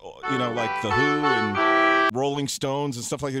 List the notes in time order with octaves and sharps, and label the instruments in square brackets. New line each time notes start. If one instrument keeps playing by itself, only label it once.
[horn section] G2 D3 F#3 F#4 A4
G4 B4
F#4 A4
F#4 A4
C3 E3 A3 E4 G4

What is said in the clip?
Uh, you know, like The Who and Rolling Stones and stuff like that.